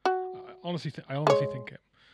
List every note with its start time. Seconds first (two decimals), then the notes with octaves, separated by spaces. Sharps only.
0.05 F#4
1.27 G#3 C#5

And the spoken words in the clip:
I I honestly, th- I honestly think it,